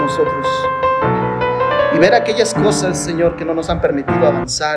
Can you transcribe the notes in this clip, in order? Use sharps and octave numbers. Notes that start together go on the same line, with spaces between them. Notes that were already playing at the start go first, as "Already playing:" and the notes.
Already playing: F1 E2 C#3 C5
C5
C5
C5
C5
C2 B2 F#3 A4
B4
B4
C5
D5
C#5
D#2 D3 G3
C2 A#2 F3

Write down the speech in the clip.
nosotros. Y ver aquellas cosas, Señor, que no nos han permitido avanzar